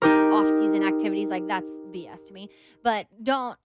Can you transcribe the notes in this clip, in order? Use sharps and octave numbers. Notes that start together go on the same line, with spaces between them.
D#4 G4 A#4